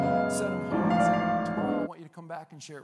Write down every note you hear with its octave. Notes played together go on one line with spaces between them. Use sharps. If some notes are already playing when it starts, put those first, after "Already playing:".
Already playing: F#2 C#3 G#3 B3 F5
A1 G#2 F3 D5
F5
D5
F5
G#2 G#3 B3 D4